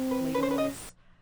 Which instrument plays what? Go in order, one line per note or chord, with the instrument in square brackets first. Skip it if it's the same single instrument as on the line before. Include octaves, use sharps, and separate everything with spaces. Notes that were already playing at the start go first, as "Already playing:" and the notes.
Already playing: [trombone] C4
[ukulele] B4
[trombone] C#4 [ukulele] B4
[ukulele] C5
B4
D#5